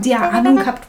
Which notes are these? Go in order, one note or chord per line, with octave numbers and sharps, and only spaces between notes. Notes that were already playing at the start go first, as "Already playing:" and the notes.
F4
F4
F#4
G4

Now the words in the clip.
die eine Ahnung gehabt,